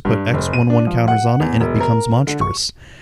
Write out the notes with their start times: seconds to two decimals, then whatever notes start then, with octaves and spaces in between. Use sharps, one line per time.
0.05 G2
0.34 F1
0.53 D#7
0.70 D4
0.87 F3
1.08 F#5
1.40 E2
1.60 E1
1.80 A#4
2.27 D3
2.41 C#6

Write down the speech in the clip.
put X 1 1 counters on it and it becomes monstrous.